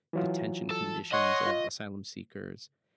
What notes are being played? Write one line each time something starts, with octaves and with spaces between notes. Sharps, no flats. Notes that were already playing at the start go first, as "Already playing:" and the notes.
E3 F#3 F4
A4
C#5 D#5 F#5 C6
F4